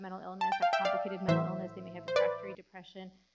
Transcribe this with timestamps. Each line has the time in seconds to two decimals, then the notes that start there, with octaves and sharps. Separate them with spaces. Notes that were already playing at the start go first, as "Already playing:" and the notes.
0.41 A5
0.52 G5
0.62 F5
0.73 E5 G5
0.85 D5 F5
1.28 A2 E3 C5 E5
2.08 C5
2.16 B4 D5